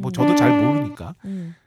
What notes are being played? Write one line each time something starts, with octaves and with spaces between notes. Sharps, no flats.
D4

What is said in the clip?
뭐 저도 잘 모르니까 음.